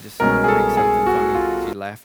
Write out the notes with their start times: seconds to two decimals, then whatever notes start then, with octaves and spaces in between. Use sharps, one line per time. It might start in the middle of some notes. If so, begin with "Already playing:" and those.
0.20 C2 B2 G#3 C#4 A#4
0.44 G#4
0.48 A4
0.77 G#4
1.06 F#4
1.35 F4